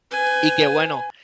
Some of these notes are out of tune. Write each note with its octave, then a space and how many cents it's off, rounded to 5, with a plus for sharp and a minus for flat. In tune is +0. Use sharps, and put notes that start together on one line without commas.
B4 +40 G#5 +0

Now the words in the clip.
Y que bueno,